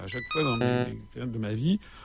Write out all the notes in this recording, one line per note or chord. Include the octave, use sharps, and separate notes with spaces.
B6
D#6
B2